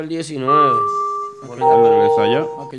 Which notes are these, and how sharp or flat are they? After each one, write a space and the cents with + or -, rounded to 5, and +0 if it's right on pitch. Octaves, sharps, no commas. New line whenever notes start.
G#4 -25 D6 +0
A#4 +0 G5 +0 A#5 +0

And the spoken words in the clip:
el 19. ¿El, el está allá? Hay que